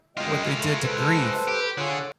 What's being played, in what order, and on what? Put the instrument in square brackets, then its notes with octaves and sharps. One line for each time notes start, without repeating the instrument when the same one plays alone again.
[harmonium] F#2 D#5 G5 [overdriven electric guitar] G#3 F4
[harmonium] A3
A4 B4 C5
[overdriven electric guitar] G4
[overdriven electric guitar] D3 [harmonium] F4 G#4 C#5